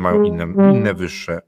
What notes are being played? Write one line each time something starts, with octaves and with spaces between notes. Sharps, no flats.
G#3
G3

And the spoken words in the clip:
mają inne, inne wyższe